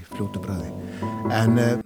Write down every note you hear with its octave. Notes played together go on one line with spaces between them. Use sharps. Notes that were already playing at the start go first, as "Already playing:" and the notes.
G1 B5
F#2
G1
G1
A2 B5
A2
A2